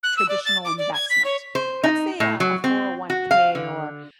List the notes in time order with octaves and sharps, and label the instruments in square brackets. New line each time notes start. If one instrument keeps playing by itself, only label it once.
[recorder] F#6
E6
D5
A6
D6
D5
G#6
B6
C#5
[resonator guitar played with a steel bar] C5
D#4
A2
F#3
C4
F#4
F5
D3